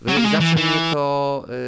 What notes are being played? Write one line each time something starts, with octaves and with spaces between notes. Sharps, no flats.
F#3
A#3
G#3
E3
E3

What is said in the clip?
zawsze mnie to